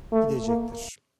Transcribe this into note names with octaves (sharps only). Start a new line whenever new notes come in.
A3
A#3